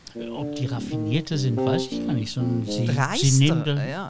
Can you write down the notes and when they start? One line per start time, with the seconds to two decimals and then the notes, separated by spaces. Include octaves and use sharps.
0.15 A#2
0.37 D3
0.63 C#3
0.75 D1
0.91 D#3
1.33 G2
1.56 C3
1.91 A#1
2.39 F2
2.66 G#2